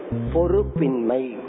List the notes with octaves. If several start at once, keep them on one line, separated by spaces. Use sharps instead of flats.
A#2
C2
E3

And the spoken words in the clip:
பொறுப்பின்மை.